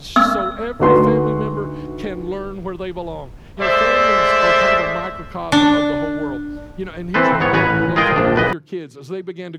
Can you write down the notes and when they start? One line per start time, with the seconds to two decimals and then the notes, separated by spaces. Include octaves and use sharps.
0.16 E6
0.80 D2 A3 D#4 F#4 B4 C6
3.60 G#3 A3 C5 D5 E5
5.52 D4
7.14 E3 C4 A4 B4
7.40 G#2 B3 C#5
7.53 A1 B4 G#5 A#5
7.96 G#3 F4 G#4 A#4 D#5 G5
8.16 A#1 D4
8.36 B1 B4 D#5